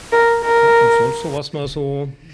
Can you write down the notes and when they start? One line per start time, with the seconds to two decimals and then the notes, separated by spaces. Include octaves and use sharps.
0.12 A#4
0.44 A#4